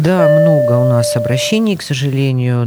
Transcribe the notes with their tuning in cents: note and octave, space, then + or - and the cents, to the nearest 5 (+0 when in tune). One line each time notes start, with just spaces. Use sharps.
D5 +15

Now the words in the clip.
Да, много у нас обращений, к сожалению.